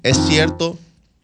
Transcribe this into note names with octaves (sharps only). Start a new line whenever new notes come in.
F2 D#3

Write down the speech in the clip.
Es cierto,